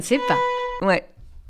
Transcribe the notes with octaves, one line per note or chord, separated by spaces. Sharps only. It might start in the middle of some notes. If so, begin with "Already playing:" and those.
B4